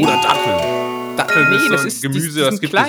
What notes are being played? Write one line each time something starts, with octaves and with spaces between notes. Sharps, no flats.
F#4 G#4 A5 F7
D4 F#4
B2 A3
G#3 F6 A#6 D#7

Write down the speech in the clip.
Oder Datteln. Datteln nee, ist so ein ist, Gemüse, das gibt klein.